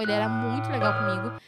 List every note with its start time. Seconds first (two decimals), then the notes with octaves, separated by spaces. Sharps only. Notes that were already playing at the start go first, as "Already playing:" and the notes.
0.05 A2 F#6
0.81 C#5 D#6 F6